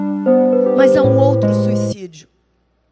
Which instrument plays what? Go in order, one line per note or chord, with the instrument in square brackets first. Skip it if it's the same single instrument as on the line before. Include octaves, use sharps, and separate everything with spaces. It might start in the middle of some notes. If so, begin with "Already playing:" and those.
Already playing: [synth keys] G3 D4
[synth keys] B3 [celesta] C5
[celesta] B4
[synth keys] G4
[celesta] C5
[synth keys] A2
G#3